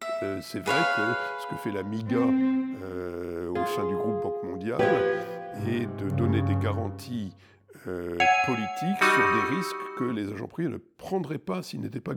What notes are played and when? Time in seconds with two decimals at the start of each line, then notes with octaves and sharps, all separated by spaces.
0.01 E5
0.66 G#4 B4 C#5 F5
2.07 C4
3.55 F4 G#4
4.79 F3 G4 B4 G#6
5.55 G#2 C3
6.03 G2 C#3
8.20 C#5 F#5 G#5
9.01 G3 D#4 F#4 C#6 E6 C#7